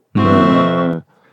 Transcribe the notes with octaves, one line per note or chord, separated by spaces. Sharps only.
G#3 C4 E4 F#4 E5 C#6
B2 D#5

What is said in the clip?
음. 네.